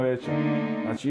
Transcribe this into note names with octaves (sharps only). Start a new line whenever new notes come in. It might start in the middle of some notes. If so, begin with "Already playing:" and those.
D3 A3 A#3 D#4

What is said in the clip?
večer. Znači,